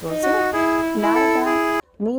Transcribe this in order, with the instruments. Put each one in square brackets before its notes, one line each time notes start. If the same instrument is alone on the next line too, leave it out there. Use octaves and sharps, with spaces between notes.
[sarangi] D#4
[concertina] F#4
[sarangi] E4 [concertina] G#4
[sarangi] E4
[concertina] A4
[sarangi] E4 [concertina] G#4